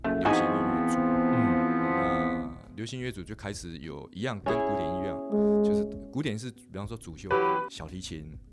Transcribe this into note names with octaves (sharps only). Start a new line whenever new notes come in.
F#1 A3
E2 F3 B3 C4 D#4 F#4 G#4
C#4 E4 G#4
G#3
E3 F#3 G4 B4